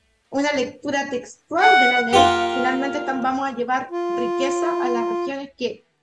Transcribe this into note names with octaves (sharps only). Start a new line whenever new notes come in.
F#5
A#3 F4 G4
F4